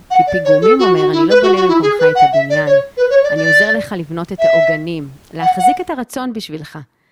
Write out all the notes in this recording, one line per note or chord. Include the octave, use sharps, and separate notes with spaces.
F#5
D5
C#5
A4
F#4
F#4
E4
B4
F#4
F#4
E4
G#4
B4
F#5
E5
D5
C#5
B4
C#5
D5
D5
E5
F#5
F#5